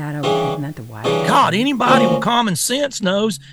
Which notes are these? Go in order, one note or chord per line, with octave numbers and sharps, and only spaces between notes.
C#3 E3 G3 D4
C#3 E3 G3 D4
D2 D3 F3 A#3 C#4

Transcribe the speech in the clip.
That a, isn't that the wildest? God, thing? anybody with common sense knows.